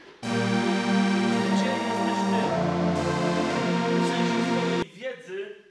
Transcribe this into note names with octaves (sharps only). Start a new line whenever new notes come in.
A#2 G3 A#3 G5
A2 G3 A#3 A#5
F2 D3 F3 A3
C5
C3 F3 A#3 A#4
A#4